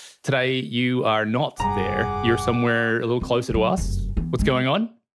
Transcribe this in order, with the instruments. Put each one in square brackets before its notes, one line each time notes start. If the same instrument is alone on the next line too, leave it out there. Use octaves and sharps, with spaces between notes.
[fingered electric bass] F1 G2 G3 [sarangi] G#4 [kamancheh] F#5 D6 [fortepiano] A#5
[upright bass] C4
C#3 F#3
F1 F#2
E3 B3
G#3 C4